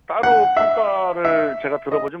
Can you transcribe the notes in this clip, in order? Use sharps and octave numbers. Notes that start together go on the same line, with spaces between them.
F#5
E5
E5
D#5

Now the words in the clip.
따로 평가를 제가 들어보진